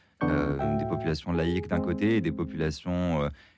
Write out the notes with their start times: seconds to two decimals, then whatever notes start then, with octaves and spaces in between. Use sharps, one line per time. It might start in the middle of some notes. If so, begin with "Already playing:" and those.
0.21 E2 D3 B3 D4 C#6 G6
0.59 A2 F#4 E5 G5
1.35 G#4
1.72 G#3 C4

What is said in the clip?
des populations laïques d'un côté et des populations euh,